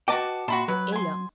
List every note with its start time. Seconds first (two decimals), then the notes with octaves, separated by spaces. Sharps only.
0.08 F#4 B4 D#5 G5 A5 D6
0.48 A#2 F#4 E5 A5 B5 C6
0.68 F#3 B4
0.92 G#5 C6